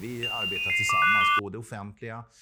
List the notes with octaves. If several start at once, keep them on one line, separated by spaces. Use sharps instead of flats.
F7
F7
D#7
C7
D6
F#6
G7